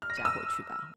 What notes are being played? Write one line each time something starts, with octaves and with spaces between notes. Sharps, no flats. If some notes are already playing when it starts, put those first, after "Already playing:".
F6
A#6
D#7
E6